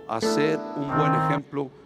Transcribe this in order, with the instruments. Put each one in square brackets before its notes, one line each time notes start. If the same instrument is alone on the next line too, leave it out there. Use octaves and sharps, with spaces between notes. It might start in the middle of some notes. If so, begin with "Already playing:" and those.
[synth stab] A3 [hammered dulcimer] B3 D4 E4
[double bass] D#3 [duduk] C4 [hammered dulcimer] F4 A#4 C#5